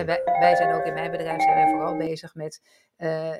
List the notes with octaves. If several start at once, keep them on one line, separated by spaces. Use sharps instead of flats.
C5
F4 F5
G5
C5 F5
D#5
G4 F5
C#5
G4
C#5
D#4 G#5
G5
A#4 C#5 G#5
G5
D#4
A#4 C#5